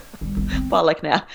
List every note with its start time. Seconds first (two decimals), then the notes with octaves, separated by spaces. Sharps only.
0.21 G3
0.37 B3
0.52 C4